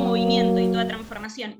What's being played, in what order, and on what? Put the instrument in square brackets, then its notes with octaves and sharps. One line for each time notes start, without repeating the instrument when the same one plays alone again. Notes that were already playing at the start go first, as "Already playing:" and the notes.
Already playing: [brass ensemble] F#3 A#3